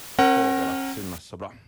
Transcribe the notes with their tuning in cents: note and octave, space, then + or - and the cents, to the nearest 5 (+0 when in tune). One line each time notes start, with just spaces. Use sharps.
C#4 -45 A#4 +0 F#5 +20